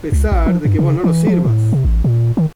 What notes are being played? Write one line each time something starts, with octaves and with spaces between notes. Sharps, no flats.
C#2
A1
F3
G2
C#3
E3
F3
A2
C3
A1
A#2
D#3